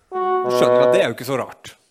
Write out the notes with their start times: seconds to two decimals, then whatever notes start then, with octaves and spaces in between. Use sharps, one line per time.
0.12 F#4
0.45 B2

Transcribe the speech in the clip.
skjønner vi at det er jo ikke så rart.